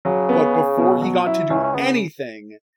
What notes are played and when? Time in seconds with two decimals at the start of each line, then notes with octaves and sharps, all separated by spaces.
0.05 C#3 F#3
0.29 B3
0.54 G#4
0.77 B2
1.02 F#3
1.26 E4
1.50 C#2 C#4
1.63 C#4
1.74 C#3 B3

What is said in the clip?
But before he got to do anything,